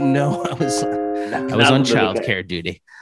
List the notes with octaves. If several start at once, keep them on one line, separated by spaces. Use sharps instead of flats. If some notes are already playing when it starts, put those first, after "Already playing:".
Already playing: F4 C5 F5
D#4 G#4 C5 F5
C4 G4 C#5
F4 C5 D#5